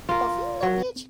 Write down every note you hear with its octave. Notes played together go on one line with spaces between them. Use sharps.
F4 A#4
F#3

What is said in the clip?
powinno mieć